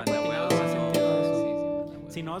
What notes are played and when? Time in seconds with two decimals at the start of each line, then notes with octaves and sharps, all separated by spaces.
0.07 D4
0.50 E3
0.94 D4